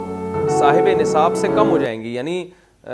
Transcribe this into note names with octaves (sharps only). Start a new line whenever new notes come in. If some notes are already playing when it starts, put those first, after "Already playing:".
Already playing: F#2 F#3 A3 A4
C#2 C#3 E3 A3 A4
F#4
A4
C#2 B2 F#3
A4
E4
C#2 C#3 A3 C#4